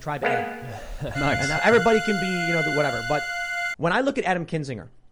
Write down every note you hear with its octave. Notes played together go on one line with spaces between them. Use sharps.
G#3 A#3 B3
F5 F#6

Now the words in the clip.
tribe A. nice. And now everybody can be, you know, the- whatever. But when I look at Adam Kinzinger,